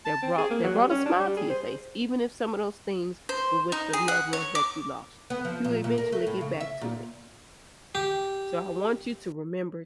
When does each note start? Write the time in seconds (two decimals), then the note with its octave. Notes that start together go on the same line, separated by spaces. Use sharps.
0.06 A5
0.23 C4
0.38 G#4
0.50 A#3
0.64 F#3
0.75 G3
0.91 C#4
1.06 D4
1.19 G3
1.37 G#4
1.50 C5
3.29 C5
3.72 D#4
3.93 G#4
4.08 F#5
4.33 C#5
4.55 D6
5.30 B3
5.45 F3
5.64 A#2
5.84 A#2
5.98 A#4
6.12 A3
6.27 A2
6.41 C#3
6.60 E5
6.81 A#2
7.95 G4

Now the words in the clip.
that brought that brought a smile to your face, even if some of those things were with the loved ones that you lost. You eventually get back to it. So I want you to remember